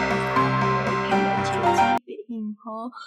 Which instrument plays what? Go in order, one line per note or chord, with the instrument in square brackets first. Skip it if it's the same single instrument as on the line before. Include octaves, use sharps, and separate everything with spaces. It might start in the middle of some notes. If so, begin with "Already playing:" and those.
Already playing: [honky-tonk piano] C2 C3
C2
C3 C6
C2
C2
G3 G5
G2
F4 A#5
G5